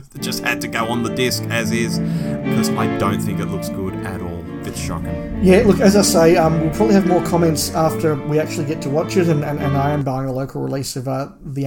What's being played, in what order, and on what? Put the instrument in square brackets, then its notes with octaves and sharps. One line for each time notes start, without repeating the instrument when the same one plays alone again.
[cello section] A#2 F3 A3 D4 G4
E2 D3 F3
G2 E3 A3 E4 G4
E3 A3 D4
A2 E3 G3
G2 E3 A3
D2 C#3 E3
D2 C#3 G3
C#3 F3 A3 C#4 G4
A2 F3 C#4 F4 A4
A2 E3 A3
E3 G3 D4 F4
A#2 F3 A3
A2 F3 A#3 E4 A4
G2 F3 A#3
D3 F3 A#3 C#4 F4
E2 C#3 G3
C#3 F3 A#3 D4
E2 E3 A3 C#4
A#2 G3 C#4
D2 D3 G3 A#3 D4
E3 A#3 C#4
D2 D3 G3 A#3
E3 A#3 E4
E3 A3 E4 G4
F2 D3 G3 D4
C#3 G3 A#3 C#4
A2 G3 D4 F4 A4
E3 G3 D4
A2 G3 A#3 C#4 E4
D3 F3 A#3 D4
A2 F3 A3 E4 A4
D2 D3 G3
F2 C#3 G3 C#4 G4